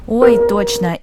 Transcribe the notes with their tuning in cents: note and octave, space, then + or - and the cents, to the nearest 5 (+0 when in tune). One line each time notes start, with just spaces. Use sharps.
A#4 +25